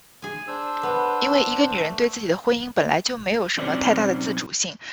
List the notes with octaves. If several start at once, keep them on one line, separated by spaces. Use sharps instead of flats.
G#4 G#5
D4 C5 E6
B3
A3
B1 C4 C#4 C5 D5